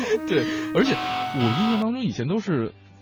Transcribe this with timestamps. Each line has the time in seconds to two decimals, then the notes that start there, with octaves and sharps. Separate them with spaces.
0.15 D#4
0.86 C3 A3 F#5
1.40 C#3 E4